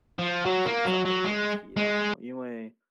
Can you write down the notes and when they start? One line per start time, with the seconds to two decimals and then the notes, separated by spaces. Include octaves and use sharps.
0.19 F3
0.45 F#3
0.65 A#3
0.85 F#3
1.05 F#3
1.24 G#3
1.77 G#3